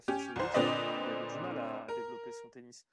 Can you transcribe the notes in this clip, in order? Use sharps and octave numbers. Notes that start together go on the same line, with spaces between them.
C#4 G4
C2 C5
A#2 D3 C4 B4 D5 D#5
A#4